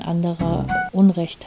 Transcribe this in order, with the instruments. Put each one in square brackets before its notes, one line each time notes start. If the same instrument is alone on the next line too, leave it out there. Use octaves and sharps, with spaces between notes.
[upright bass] C2 D4
[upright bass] F3 [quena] F#5